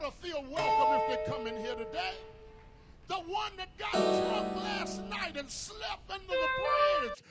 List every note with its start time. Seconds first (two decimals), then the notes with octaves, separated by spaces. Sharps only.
0.57 D#4 A4
3.93 G3 A3 D#4 E4 F#4 B4
6.31 C5
6.64 D5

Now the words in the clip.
to feel welcome if they come in here today. The one that got drunk last night and slept under the bridge